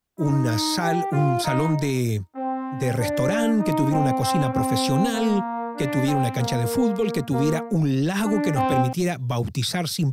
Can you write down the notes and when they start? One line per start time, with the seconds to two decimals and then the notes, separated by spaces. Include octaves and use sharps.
0.19 D#4
0.81 G4
1.12 F4
1.43 D#4
2.36 C4
2.98 D4
3.60 D#4
3.90 C4
4.22 C4
4.52 C4
5.14 A#3
5.76 D4
6.07 C4
6.38 A#3
7.31 A#3
8.24 D4
8.55 C4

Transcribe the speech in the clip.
una sal, un salón de, de restaurante, que tuviera una cocina profesional, que tuviera una cancha de fútbol, que tuviera un lago que nos permitiera bautizar sin